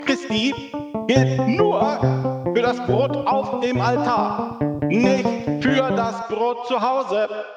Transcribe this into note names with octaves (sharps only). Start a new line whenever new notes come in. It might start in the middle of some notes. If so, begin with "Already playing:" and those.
Already playing: D4
F4
A3
A#4
D4
A3
C3
C4
F3
A3
C3
C4
F3
B3
B2
D4
G#3
B3
B2
D4
G#3
A#3
D3
D3
G3
A#3
D3
D3
G3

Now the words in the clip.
Christi gilt nur für das Brot auf dem Altar, nicht für das Brot zu Hause.